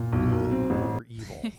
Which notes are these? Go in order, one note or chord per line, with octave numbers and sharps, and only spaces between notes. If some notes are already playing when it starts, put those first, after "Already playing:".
Already playing: A#2
B1
B1
C4
A1